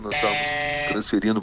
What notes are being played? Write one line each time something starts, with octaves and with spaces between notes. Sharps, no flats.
D5 F#5